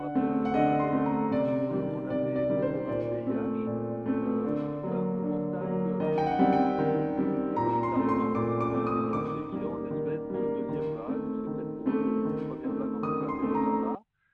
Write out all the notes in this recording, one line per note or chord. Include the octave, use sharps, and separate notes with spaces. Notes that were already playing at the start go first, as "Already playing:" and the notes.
Already playing: D3 F#5
A3 C4
F#5
D3 D#5
C6
A3 C4
A#5
C3 D5
D#3 G3
C3 D5
D5
D#3 G3
C5
A#2 D5
A3 C4
A#2
A3 C4
D3
F#3 A#3
D3
F#3 A#3
D#3 D#5
G5
F#5
G3 C4
G5
D#3
G3 C4
A#2 A#5
C6
A3 C4
C6
A#2 D6
D6
A3 C4
D#6
D#3 D6
G3 A#3
D#3
G3 A#3
D#3
A3 C4
D#3
A3 C4
D#3
A3 C4
D#3 D#6
C6
A3 C4
A#5